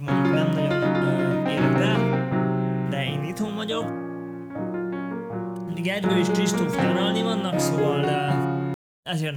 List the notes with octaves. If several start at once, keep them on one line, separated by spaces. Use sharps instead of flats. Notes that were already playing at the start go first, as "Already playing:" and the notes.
C#3 F#3 C#4
F4
D#4
D#4
F4
C#3 F#3 D#4
F4
D#4
F4
D#4
C4
C3 D#3 F#3 C#4
C4
A#3
C4
C3 D#3 F#3
A#2 F3
D#4
A#2 F3 C#4
C#4
A#2 F#3 D#4
F4
C#4
A#3
A#2 F#3
A#2 F#3 G#3
G#3
A#3
C#4
A#2 F#3 C4
C#3 F3 D#4
G#4
G#4
F#4
C#3 F3